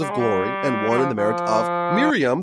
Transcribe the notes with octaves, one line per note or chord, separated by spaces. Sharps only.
G3
G#3
G3
G3
F3
F3